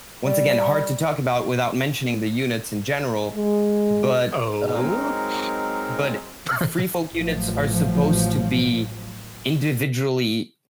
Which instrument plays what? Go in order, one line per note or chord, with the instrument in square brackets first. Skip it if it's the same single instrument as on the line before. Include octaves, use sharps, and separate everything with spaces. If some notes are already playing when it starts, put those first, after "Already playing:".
[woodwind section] G3
[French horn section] G#3
[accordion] F#3 G#3 C4 [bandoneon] D#4 A#4
[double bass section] A1 A2 F3 F#3